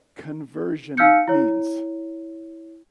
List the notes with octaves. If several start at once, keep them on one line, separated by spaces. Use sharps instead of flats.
D#4 F5 E6 F6 G6 C#7
E4 C#5